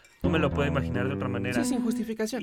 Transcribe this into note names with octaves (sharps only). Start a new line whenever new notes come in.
F2 C#3 F3
E2
G2
B3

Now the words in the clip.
no me lo puedo imaginar de otra manera. Sí, sin justificación.